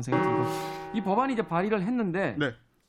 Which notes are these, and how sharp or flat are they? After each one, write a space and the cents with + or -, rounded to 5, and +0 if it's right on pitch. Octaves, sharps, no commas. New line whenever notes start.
D#3 +40 F#3 +30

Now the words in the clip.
생각이 들고 이 법안이 이제 발의를 했는데 네.